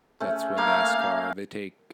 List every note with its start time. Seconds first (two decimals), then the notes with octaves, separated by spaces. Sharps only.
0.20 A3 C#4
0.58 A3 A#3 C#5 F5